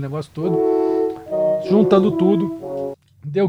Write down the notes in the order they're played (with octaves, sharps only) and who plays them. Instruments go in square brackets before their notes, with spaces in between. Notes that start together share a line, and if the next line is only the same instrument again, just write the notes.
[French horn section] E4 F#4 A4
D#3 F#3 D#4 D#5
F3 D4 E4 F#4
E4
C#3 F#3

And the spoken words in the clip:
negócio todo, juntando tudo, deu